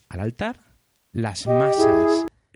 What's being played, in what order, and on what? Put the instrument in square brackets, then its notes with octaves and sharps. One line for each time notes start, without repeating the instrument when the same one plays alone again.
[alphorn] G4 [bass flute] D#5
[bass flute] E4 [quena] G#4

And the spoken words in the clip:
al altar, las masas